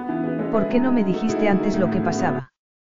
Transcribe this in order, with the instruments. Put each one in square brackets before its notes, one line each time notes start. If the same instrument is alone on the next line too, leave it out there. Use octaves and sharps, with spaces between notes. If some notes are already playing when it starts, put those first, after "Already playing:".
Already playing: [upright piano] B3 [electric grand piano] F#4 A4
[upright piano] E3
[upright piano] E3 [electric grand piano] G#4 B4
[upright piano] G#3 [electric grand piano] A4 C#5
[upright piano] E4 [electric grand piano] G#4 B4
[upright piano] F#3
G#2
G#2
[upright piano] A3 [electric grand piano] F#4 A4
[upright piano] D#4 [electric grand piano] E4 G#4
[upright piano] A3
D#3
[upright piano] A2 [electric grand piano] F#4
[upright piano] A2 [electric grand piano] E4 G#4
[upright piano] B3 [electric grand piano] F#4
[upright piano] B3 [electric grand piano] E4